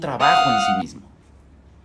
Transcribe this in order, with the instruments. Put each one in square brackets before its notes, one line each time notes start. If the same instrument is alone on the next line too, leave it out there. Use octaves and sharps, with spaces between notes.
[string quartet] F5 F#5 D#6